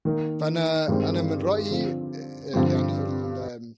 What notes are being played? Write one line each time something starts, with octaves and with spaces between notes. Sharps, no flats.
D#3 A#3 D#4 A#4
G2 D#3 G#3 C4
D3 F3 C4 F4
G2 D3 F3 C4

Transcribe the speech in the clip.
فأنا أنا من رأيي يعني